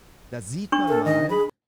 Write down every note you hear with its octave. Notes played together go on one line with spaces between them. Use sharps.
D4 C#6
A4 A#4
D#3 D#5
G#4 B5